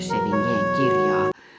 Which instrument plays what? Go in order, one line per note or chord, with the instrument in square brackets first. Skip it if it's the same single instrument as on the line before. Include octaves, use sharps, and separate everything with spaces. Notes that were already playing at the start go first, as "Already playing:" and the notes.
Already playing: [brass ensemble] E2 B2 F#3
[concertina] A#4
C#5
[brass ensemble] G#2 D#3 A#3 D#4 F#4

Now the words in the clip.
Sevignen kirjaa,